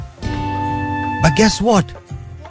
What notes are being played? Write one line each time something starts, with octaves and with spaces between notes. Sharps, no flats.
G2 C3 B3 D4 F#4 A5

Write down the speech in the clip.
but guess what